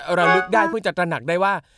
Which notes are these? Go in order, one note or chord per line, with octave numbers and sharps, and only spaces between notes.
G#4 C#5 F#5
E4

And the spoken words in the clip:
ระลึกได้เพิ่งจะตระหนักได้ว่า